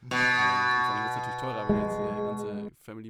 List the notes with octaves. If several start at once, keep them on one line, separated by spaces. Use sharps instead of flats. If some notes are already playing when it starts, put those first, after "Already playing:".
B2
G#3